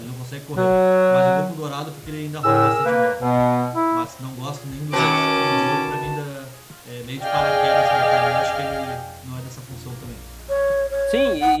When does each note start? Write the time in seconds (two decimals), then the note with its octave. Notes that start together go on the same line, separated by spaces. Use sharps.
0.57 F#3
2.44 A2 G#4 A#4 E6
2.85 A#3 B4
3.21 B2 B3
3.75 E4
4.93 D#3 C#4 F#4 B4 A5 D6
7.22 G#4 D5 D#5 F5 G5 F6
10.49 C#5
10.91 C#5
11.41 F#5